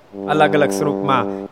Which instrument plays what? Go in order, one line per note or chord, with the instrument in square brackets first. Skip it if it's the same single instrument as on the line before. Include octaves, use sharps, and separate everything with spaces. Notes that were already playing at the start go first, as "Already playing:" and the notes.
[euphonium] G2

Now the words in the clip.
અલગ અલગ સ્વરૂપમાં